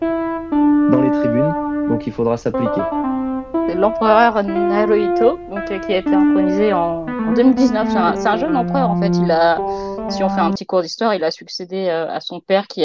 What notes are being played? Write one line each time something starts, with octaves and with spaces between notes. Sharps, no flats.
E4
D4
C4
D4
E4
D4
C4
E4
E4
F4
E4
D4
B3
A3
B3
B3
A3
G3
F3
F3
G3
A3
G3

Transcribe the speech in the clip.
dans les tribunes, donc il faudra s'appliquer. C'est l'empereur Naruhito, donc, euh, qui a été intronisé en, en 2019. C'est un, jeune empereur, en fait. Il a, si on fait un petit cours d'histoire, il a succédé euh, à son père qui